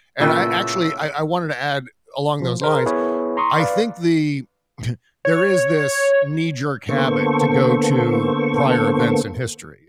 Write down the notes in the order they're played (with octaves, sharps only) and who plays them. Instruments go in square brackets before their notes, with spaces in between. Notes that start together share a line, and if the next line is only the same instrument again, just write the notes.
[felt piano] A#2 [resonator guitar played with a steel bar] C#3 C#4 G5 [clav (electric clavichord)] E3 A3 B3 [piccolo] E6
[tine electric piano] B2 F3
G#4 A#4 C5
B3 E4 G#4 B4 C#5
A#5 C6 C#6 D#6
B4 D5 F5
[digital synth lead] C#5
[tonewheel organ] D3 A#3 B3 A4 C5 C#6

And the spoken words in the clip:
And I actually I, I wanted to add along those lines. I think the there is this knee jerk habit to go to prior events in history.